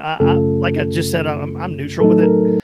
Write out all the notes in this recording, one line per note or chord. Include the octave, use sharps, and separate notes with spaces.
F#2 C#3 A3 C#4 F4 A4
A2 F#3 A3 D#4 A4
A#4